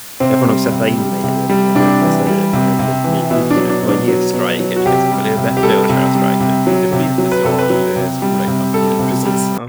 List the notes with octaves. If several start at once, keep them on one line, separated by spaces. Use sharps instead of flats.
C3 C4
G3
C3
G3
C3
G3
C3 D4
E3
G3
C3
C3
E3
B2 E4
D4
F#3
D4
B2
D4
F#3
B2
F#3
F#4
C3 G4
G3
C3
G4
G3 A4
C3
G3
C3
F#3
C3
F#3
B4
C3 A4
B4
F#3
C3
G3
C3
G3 A4
C3
G3